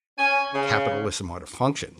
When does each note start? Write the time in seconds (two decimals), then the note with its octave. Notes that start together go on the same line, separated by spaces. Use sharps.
0.19 C#4 G#5
0.54 C#3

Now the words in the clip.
capitalism ought to function.